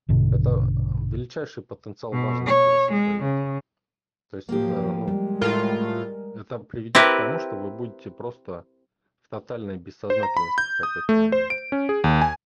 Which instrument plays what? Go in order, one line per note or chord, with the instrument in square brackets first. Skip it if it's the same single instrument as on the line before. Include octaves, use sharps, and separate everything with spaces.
[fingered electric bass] A#1 G2 B2 D3
[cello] B2
C#5
G#3
C#3
[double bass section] A2 F3 F#3 [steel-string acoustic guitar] A#3 G4
[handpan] G3 [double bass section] G#3
[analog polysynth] A2 F4 [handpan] A#4
[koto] C4 E4 G4 A#4 B4
[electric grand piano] C5
A#5
B5
G6
D#6
A3
C5
D7
C#4
G#4
D#2
G#5